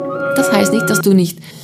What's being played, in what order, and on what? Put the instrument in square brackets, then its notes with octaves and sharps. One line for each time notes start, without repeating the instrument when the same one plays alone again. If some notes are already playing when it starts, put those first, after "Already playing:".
Already playing: [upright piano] D#3 C#4 F#4
[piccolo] D#6
[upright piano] C#4 [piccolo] F6
[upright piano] F#4
C#4